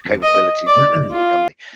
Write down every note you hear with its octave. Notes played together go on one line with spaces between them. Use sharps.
D#5
D5
F4